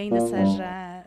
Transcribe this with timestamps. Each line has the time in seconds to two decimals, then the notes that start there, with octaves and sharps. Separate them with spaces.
0.11 A#2
0.36 G2